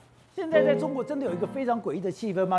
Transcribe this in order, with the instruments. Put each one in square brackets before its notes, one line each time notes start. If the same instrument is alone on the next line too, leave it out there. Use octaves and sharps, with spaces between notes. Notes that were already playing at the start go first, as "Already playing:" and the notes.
[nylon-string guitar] E3 A#3 F4 G#4 C5
A#2 G3 C4 F4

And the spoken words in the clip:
现在在中国真的有一个非常诡异的气氛吗？